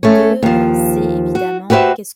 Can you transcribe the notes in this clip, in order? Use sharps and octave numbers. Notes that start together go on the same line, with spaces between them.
A3 C#4 C#5
D#2 F3
F#4
F#4 G4 B4 C5 E5